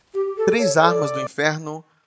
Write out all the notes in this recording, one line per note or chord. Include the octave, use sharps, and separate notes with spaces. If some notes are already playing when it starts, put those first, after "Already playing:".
G4
A4
C#5
A4 D5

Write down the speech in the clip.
Três armas do inferno